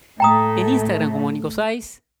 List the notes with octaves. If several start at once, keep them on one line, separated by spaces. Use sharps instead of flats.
A2 A3 G5 A#5 D#6